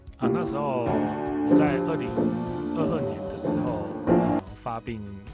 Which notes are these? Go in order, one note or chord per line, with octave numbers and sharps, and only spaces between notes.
A2 G3 A#3 F4
D2 D3 A3 D4
G2 D3 F3
A#2 F3 A3 D4 F4
A1 G2 D#3 A3
D#2 D3 F3 A3
A#1 A2 F3 A#3 F4